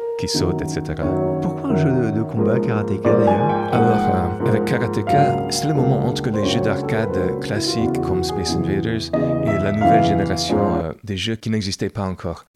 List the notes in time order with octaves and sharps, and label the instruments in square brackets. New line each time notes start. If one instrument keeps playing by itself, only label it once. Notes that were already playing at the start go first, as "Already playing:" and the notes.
Already playing: [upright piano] A#4
F#2 D#3 F#3
F#2 D#3 F#3 C#5
F#2 D#3 F#3
G#2 F3 A#3
G#2 F3 A#3 D5
G#5
G5
G#2 F3 A#3 F#5
G#2 F3 A#3
C#2 C#3 F#3 A#3 D4 F5
C#2 C#3 F#3 A#3 D4
C5
C#2 C#3 F#3 A#3 D4 C#5
A4
A#4
B4
C#2 C#3 F#3 A#3 D4 C5
E4
F4
E2 C#3 E3 F#4
F#4
F#4
G#4
E2 C#3 E3
E2 C#3 E3 D#5
E5
E2 C#3 E3 F5
G#2 F3 G#3 C#4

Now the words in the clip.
qui saute, etc. Pourquoi un jeu de, combat karatéka d'ailleurs? Alors, euh, avec karatéka, c'est le moment entre les jeux d'arcade classiques comme Space Invaders et la nouvelle génération euh, des jeux qui n'existaient pas encore.